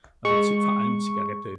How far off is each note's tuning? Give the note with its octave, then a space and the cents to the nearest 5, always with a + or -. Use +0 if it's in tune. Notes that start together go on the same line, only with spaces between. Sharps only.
G#3 -15 C#6 +0